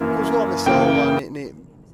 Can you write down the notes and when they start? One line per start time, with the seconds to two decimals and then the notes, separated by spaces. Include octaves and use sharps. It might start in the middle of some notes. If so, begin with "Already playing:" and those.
Already playing: F#2 E3 A#3
0.66 C#3 E3 A#3 G5